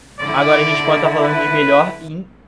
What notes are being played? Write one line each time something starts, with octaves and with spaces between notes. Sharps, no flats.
D3 E4 D5
B4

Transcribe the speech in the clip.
Agora a gente pode estar falando de melhor em